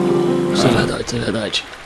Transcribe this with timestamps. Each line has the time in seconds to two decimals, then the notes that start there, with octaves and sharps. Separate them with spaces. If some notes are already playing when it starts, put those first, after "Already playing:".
Already playing: D3 F3 G3 C4
0.10 G4
0.28 C4
0.45 C4
0.63 C4